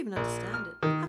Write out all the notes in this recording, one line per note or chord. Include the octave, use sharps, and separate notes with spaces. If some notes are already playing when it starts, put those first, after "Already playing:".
A#1
F6
D#3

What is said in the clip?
even understand it. How